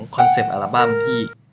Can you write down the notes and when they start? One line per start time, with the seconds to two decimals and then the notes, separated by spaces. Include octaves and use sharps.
0.18 F#5 G5
0.78 A#4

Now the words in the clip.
คอนเซปต์อัลบั้มที่